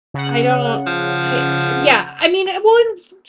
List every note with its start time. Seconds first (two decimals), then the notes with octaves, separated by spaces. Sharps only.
0.14 C#3 F#5
0.87 F3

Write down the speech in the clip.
I don't. I yeah, I mean, uh, well, in,